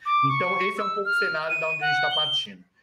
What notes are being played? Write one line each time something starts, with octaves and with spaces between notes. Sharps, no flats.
D6
C#6
E6
F6
D#7
F#5
G7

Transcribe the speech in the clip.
Então, esse é um pouco o cenário da onde a gente está partindo.